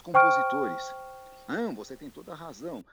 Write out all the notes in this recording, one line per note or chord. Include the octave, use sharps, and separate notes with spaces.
C5 G5 C#6 F6 D7